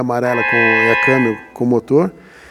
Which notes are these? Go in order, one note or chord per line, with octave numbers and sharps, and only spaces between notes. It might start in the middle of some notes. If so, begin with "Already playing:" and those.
C5 G#5 A5 B5